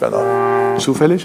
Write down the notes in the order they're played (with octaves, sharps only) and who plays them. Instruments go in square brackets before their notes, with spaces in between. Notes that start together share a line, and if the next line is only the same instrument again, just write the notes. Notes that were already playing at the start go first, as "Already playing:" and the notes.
[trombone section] A#2 G4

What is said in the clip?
wenn er zufällig